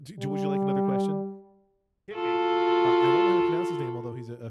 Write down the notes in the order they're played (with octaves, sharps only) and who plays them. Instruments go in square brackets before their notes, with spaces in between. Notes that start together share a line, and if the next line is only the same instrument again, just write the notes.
[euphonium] G3
[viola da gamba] F4 F#4 A4